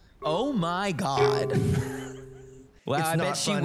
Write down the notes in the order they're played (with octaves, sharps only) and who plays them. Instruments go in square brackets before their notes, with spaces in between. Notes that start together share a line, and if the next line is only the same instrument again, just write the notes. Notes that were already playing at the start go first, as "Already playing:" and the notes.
[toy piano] G4
[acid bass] C3 [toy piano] F#4 G#4 F#5